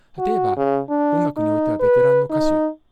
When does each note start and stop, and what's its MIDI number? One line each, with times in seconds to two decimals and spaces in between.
0.19 0.56 66
0.57 0.80 49
0.90 1.27 62
1.37 1.75 63
1.80 2.21 71
2.30 2.69 63